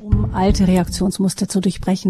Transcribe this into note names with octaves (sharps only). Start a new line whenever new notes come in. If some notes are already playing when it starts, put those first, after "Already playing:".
A2
D3
F3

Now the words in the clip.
um alte Reaktionsmuster zu durchbrechen.